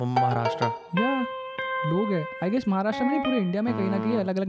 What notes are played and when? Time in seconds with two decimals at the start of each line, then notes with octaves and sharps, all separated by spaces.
0.16 A4 B4 G5
0.31 G#4
0.45 E3 E4 A#4
0.62 A#4
0.97 C5
1.59 C5
2.92 C#4
3.25 D#5
3.67 A2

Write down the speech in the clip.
Maharashtra. या लोग है। आई गेस महाराष्ट्र में नहीं पूरे इंडिया में कहीं ना कहीं अलग अलग